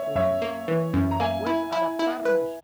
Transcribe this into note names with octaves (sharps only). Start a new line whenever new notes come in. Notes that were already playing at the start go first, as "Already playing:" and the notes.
Already playing: C#5 E5
F#2 C#5 E5
A#3
E3
F#2
A#5
A#3 E5 G#5
E4
E4
E4
B4